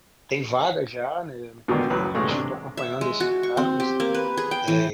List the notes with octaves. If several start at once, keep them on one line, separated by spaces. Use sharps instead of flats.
G#2 B2 D3 D#3
C#2 F#2 A2 B4
A2 C#3 E3 G#3 A3
C3 D4
E5
G#3
F#4
C#6
C4
G4
A#3
B4
G#4
G5
E3